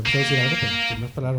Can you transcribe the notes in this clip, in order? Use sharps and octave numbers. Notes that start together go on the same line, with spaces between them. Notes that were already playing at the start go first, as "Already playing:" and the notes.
A#3